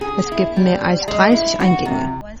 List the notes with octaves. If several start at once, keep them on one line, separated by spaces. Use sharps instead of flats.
G#4
E4
G3
G#3
E4
F#4
C3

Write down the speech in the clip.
Es gibt mehr als 30 Eingänge.